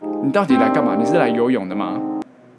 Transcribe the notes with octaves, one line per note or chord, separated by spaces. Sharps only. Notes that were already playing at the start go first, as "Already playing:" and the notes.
Already playing: F3 G#3 D#4 G4
C3 D#3 A#3 C4 D4 G4
D3 G#3 C4 D#4